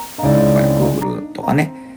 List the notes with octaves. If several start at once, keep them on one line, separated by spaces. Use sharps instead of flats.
C#2 G#3 C#4 D#4 E4 D5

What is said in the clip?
他にも Google とかね、